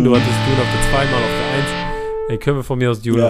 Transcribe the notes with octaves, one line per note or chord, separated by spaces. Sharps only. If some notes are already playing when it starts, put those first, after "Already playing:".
A2 C3 F3 A3 D4 A4 G#5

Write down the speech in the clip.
Mhm. Du hattest Dune auf der 2, mal auf der 1. Dann können wir von mir aus Dune Ja.